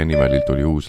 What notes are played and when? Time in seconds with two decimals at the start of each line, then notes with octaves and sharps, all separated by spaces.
0.13 D5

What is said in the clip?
Animalil tuli uus